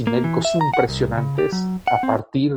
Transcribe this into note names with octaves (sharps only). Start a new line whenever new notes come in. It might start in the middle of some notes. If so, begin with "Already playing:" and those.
A#3
E3
E5
A#5
F#5
C2
C#3
G4
F#3
F#5
C4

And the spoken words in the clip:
y médicos impresionantes a partir